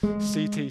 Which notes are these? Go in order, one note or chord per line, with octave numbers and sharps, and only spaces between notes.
G#3